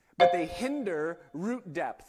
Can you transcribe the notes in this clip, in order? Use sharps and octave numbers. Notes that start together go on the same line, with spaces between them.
C5 F5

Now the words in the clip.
but they hinder root depth.